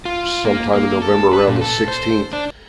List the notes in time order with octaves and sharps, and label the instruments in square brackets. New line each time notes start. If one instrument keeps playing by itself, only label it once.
[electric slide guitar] F4
A#3
A#3
A4
B4
A#2
A4
C5
D4